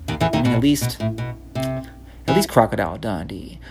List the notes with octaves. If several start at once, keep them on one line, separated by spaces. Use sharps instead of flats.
D#2 D#3
E2 E3
D#2 D#3
B2
B2
A2
B2
C3
E3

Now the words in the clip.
I mean, at least, at least Crocodile Dundee.